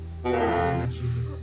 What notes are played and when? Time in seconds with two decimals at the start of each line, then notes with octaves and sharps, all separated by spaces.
0.25 B2
0.32 A#2
0.39 A2
0.47 F2